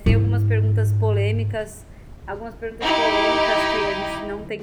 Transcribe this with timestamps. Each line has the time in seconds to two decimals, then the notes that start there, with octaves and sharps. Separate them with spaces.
0.06 G#2 E4
2.79 D#4 E4 G4